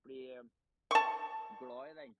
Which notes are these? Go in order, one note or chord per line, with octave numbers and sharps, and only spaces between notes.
A5 C#6